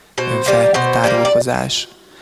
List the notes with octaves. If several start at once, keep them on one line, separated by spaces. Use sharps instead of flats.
B2 C5
G3 A#3
B2 C5
G3 A#3
D5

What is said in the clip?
önfeltárulkozás,